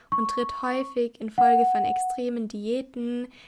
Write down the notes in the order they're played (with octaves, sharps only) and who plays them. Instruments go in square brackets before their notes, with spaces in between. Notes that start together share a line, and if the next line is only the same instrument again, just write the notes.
[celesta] C#6
F#5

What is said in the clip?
und tritt häufig infolge von extremen Diäten,